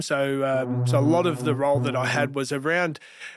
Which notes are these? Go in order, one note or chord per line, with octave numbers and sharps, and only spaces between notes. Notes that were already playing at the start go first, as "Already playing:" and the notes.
B2
B2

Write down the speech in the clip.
So, um, so a lot of the role that I had was around